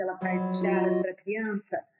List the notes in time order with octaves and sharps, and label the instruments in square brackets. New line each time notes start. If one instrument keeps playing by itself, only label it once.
[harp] F2 F#3 B5
[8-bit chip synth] F4 F#4 D#5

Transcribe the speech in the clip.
Ela faz tiaras para criança,